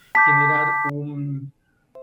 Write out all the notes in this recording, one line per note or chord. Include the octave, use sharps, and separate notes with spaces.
A5 D6 G6 B6